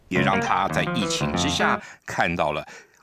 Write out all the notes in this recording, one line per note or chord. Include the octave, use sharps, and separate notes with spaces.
C#2
A#3
G5
D#2
F3
E3
D2
F2
G#3